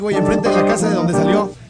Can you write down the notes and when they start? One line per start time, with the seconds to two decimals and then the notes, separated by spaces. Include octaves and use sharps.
0.12 D#3 G3 D4 A4
0.46 G3 D4 G4 C5 D#5
0.80 F3 A#3 D#4
1.13 G3 A#3 D4 G4